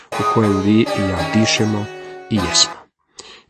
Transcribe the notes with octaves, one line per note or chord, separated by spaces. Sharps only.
A2 G#3 B3
G#3
C#4 G4 D5
D#3 C#4
F#4
E3 B3 E4